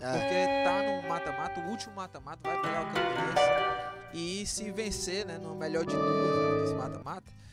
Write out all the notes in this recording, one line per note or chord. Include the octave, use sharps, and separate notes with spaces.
C#4 G#5
G4
G4
E3 G#3
F4 F#4 B4 F5
C3 E3
B4 D5 F#5
G4
G3 F#4
D#3 A3 C#4 D5 D#5
G#2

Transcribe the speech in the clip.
É. Porque tá no mata-mata, o último mata-mata vai pegar o Campinense. E se vencer, né, numa melhor de duas, né, nesse mata-mata,